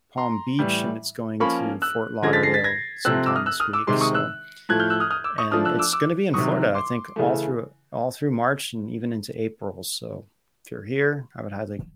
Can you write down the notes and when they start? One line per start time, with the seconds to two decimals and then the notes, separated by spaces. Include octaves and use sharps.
0.17 A#5 C6
0.59 A2 E3 G3
1.40 F3 A#3 C#4 B5 C#6
1.82 E6 F#6
2.23 D3 F3 G#3 C#4 G#6 A#6
2.33 A6 B6
2.43 A#6 C7
2.54 A6 B6
2.64 G#6 A#6
3.05 C3 F3 A3 C4 E6 F#6
3.26 D6 E6
3.36 D#6 F6
3.46 E6 F#6
3.60 D#6 F6
3.73 D6 E6
3.87 C3 D#3 G#3 C6 D6
4.01 C#6 D#6
4.14 E6 F#6
4.69 A2 F3 A3 F#6 G#6
4.80 F6 G6
4.90 E6 F#6
5.00 D#6 F6
5.11 D#6 F6
5.24 D6 E6
5.38 C#6 D#6
5.51 F3 A3 D4 D#6 F6
5.65 E6 F#6
5.79 D6 E6
5.92 D6 E6
6.34 C3 D#3 F#3 C#6 D#6
6.74 C6 D6
7.16 C#3 E3 A3